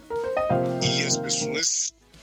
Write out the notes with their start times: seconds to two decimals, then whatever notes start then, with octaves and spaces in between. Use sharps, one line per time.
0.10 A#4
0.24 C5
0.37 D#5
0.49 C3 F3 A#3 C5 F5
0.80 C3 F3 A#3
1.10 D#3 A#3
1.41 D#3 A#3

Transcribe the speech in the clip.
E as pessoas